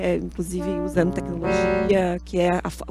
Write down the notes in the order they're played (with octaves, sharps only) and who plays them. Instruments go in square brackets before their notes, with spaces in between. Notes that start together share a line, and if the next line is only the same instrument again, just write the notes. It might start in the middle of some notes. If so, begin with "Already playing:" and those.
[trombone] D4
[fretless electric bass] B1 [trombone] C#3
[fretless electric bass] C2 F2 A3 [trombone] F#3 [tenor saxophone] G3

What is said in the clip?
é inclusive usando tecnologia, que é a,